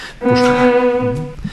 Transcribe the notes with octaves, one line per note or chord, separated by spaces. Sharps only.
B3